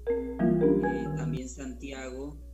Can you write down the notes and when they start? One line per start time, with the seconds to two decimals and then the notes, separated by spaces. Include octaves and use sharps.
0.07 C4 A#4
0.39 E3 F#3 G3 A#3 E4 F4
0.61 C#4 D4 G4 A#4
0.83 B4 G#5 G#6
1.06 D#3